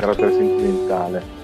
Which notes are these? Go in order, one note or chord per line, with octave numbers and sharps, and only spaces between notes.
F#4